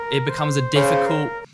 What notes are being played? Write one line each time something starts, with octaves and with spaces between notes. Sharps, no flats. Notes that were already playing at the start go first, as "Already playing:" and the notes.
Already playing: A#4
C5
C#3 C5
A#4